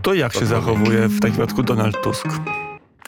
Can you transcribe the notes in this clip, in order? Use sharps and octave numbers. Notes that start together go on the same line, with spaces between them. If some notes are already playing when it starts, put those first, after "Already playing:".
D#2
G#3
D#2
G#2
G2
C5
D#3
G#4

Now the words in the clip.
To jak się zachowuje w takim wypadku Donald Tusk?